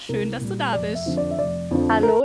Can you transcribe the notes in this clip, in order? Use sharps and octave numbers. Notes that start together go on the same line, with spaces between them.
C2 A#4
A#2 G3
F1 D5
E5
F2 D3 F3
D5
E5
F1 D5
F2 D3 F3
A#4